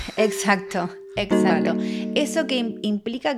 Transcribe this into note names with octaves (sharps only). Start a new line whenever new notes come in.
G4
G3 A#3 D#4 F#4 A4 D#5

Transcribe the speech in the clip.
exacto, exacto. Eso que implica